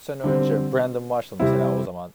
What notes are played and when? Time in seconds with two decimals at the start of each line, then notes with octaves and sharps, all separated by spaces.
0.24 D3 G3 C4
1.40 C3 G3 C4 E4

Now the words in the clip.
sene önce Brandon Marshall mesela o zaman